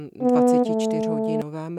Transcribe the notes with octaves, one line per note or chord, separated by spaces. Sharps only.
B3
A3